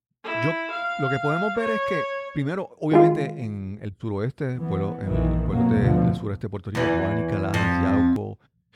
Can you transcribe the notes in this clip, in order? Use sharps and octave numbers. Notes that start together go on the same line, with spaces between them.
E4
F5
C#5
D#3 G#3 F4
E3 B3
A#1 D#3 E3
F2 B2 F#3 A#3
D2 B2 D3 F3
E2 E3
F2